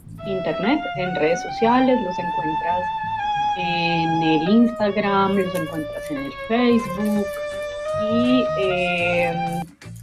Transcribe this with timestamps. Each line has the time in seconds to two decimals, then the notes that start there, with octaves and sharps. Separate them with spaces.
0.21 E5
0.63 F5
1.06 F#5
1.48 G5
1.92 A5
3.19 G#5
3.61 G#5
4.46 D#5
4.89 C#5
5.74 D5
6.16 C#5
6.58 C5
7.01 D5
7.85 D#5
8.28 D#5
8.71 F5
9.13 G5